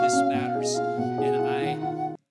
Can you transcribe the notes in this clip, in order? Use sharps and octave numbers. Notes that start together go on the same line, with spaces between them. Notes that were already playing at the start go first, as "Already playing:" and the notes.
Already playing: B2 F#4 F5
C#4
B2 F#5
F5
G#4 D#5
F4 F5
B2 F#5
G#4
F4
D#3
F4